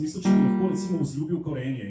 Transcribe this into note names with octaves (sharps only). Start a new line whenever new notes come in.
G3 A#3 F4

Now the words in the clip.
mislil, če bi lahko recimo vzljubil korenje